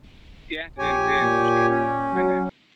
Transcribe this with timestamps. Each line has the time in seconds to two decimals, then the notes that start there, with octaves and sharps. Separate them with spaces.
0.78 A#1 G4 C#5 G#5
1.22 A#2
1.68 C#4
2.13 F#3